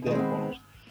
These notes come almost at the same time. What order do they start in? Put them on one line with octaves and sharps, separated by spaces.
B2 D#3 G#3 C4 B3